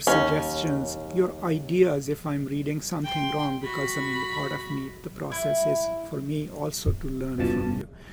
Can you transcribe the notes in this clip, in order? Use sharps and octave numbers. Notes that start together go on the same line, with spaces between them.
D#2 C#4
G5 C6
F#4 B5
E4
F1 G2 B2 F3 C#4 A5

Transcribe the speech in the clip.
suggestions, your ideas if I'm reading something wrong, because I mean, the part of me, the process is for me also to learn from you.